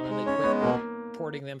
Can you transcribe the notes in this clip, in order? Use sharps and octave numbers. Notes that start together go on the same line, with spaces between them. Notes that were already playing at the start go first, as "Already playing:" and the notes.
Already playing: D#4
G#3
C#4 C#5
G#3 B3
B2 A#3